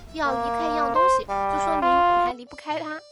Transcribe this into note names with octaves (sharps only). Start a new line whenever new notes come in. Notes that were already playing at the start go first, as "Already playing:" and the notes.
A#3
C5
G3
F4